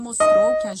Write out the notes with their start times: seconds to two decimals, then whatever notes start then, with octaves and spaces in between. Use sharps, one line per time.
0.20 D#5